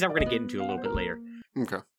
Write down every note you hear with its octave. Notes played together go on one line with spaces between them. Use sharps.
D5
C4 D#5
B3
F5
F#5
C5
A#4
A#3